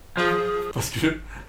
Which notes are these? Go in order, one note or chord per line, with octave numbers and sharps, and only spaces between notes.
F3 G#4